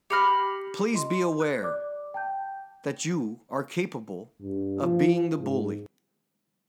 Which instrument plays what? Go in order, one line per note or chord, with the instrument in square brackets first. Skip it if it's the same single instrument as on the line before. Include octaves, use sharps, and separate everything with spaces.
[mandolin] G4 B5 F6 [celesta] A#6 C7 C#7
[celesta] F4 D#5 C6
F#6
D5 D6
G5 A5 G6
[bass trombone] G2
F3
G#2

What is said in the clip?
please be aware that you are capable of being the bully.